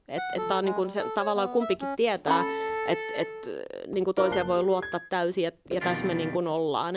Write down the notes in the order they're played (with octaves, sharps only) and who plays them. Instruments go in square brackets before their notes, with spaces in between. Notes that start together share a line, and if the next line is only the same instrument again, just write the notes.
[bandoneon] F#5
A4
G#3
G3
A4
C#5
B3
E5
C#4
[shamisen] C#4 B5 [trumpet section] A4
[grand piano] D4 F4 A#4 C5 B5 D6
F#1 A#3 A5 F#6 C7 G7
G4 A4
G#6
[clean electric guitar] F2 B2 D#3 G3 D4 F4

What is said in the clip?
Että et, mm. niin kuin se, tavallaan kumpikin tietää, että et, niin kuin toisia voi luottaa täysin ja, ja tässä me niin kuin ollaan.